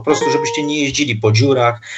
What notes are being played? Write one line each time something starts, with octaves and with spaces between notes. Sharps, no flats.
G#4
C5
A#4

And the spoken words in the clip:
prostu, żebyście nie jeździli po dziurach,